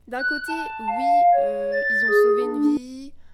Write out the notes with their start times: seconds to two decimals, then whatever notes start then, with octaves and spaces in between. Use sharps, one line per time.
0.20 F#6
0.49 A5
0.89 F5
1.34 C#5
1.72 A6
2.10 G#4
2.43 D4